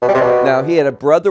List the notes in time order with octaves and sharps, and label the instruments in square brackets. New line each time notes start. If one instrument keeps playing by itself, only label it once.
[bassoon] B2
G3
C3
B2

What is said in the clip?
Now, he had a brother